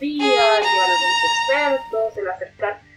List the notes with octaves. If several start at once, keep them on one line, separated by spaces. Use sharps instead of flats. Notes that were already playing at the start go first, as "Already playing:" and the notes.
G#4
A#5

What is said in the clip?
días, el llevar a algunos expertos, el acercar